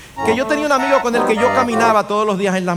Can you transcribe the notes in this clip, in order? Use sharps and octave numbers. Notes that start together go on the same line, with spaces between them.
F#2 A2 C#4 A#5
A3
E5 F#5 A5 A#5
F#3 G3 B3 C4 D#4
G2 D5 D#5 F5 A#5
A2 F3 F#4 G4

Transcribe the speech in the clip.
que yo tenía un amigo con el que yo caminaba todos los días en las